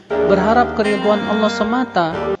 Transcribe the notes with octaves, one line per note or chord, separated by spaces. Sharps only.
D#2 D4 G4 G#4 A#4 E5
C4
G2 A#3
D#2 G3 F#4 G4 A4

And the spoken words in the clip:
berharap keriduan Allah semata,